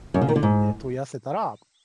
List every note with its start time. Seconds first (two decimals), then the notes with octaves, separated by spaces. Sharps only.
0.14 F#2
0.21 C#3
0.29 D#3
0.36 D3
0.43 G#2